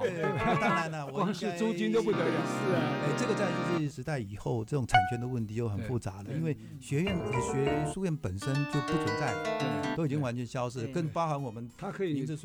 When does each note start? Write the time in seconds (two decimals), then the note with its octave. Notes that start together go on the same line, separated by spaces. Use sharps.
0.23 G#4
0.40 A3
0.56 C#5
0.69 E4
2.12 C3 G3 A#3 D4 D#4 F4
4.94 F#5
7.07 F#1 G2 C7 D7 F7
7.20 A2 G#3
7.33 F1 G3 A#4 B5 D7
7.47 A3 F#4
7.66 D#1 D3 D#4 F4 C#7 F7
8.42 D4
8.55 A5
8.73 F#4
8.88 D#3
9.07 B4
9.27 F5
9.45 A3
9.60 D3
9.83 G3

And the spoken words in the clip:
对，当然了， 光是租金都不得了。是啊，哎，这个在日治时代以后，这种产权的问题又很复杂了，因为学院学书院本身就不存在了，对，都已经完全消失，更包含我们，它可以